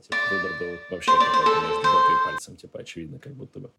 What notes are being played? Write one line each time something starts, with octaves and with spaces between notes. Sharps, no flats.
D5
C5
D5
C5
A4
C5